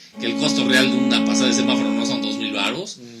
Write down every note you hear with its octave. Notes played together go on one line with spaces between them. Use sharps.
A3 C#4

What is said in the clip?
que el costo real de una pasada de semáforo no son dos mil baros.